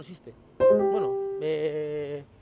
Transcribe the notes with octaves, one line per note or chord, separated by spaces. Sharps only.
C5
G#3
G4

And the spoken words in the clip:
existe. Bueno, eh,